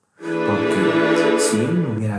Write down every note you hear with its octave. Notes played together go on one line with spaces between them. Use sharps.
E3 A#3 D4 G#4 A4 B4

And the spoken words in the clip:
porque Si él no hubiera